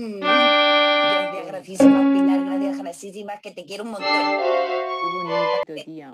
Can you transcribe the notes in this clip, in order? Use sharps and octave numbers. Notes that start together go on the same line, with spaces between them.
D4 G5
C#4
D4 G4 A4 E6 C7
F#4 C5 E5 F5
C#6
B4 D5 A5 C6